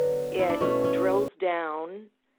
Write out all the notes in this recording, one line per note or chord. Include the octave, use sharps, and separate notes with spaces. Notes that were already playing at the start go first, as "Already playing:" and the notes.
Already playing: D3 F#3 B3
E4
D4
B2 A3 C#4
C#4